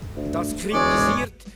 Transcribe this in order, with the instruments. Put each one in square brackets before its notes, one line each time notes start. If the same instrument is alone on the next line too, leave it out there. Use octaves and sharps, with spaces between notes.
[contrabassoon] D2
[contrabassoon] E1 [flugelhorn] G#3 [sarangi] C#5 [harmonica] D5